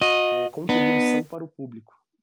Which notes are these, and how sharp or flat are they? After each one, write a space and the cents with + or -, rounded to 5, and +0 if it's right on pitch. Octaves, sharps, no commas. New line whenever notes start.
F#4 -40 D#5 +0
B3 +0 D#4 -45